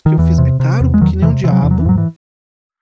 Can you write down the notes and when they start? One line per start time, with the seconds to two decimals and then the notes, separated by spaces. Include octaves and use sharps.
0.06 D#3
0.18 E2 E3
0.38 C3
0.60 C3
0.81 E2
0.94 G#3
1.01 E2 D#3 F#3
1.22 C3 E3
1.44 C3 E3
1.52 F#3
1.62 E2 E3
1.71 F#3
1.79 E3
1.85 G#2 F#3
1.98 E3